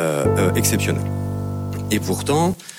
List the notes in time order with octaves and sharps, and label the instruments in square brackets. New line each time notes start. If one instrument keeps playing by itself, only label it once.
[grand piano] G1 A4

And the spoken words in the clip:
exceptionnelle. Et pourtant,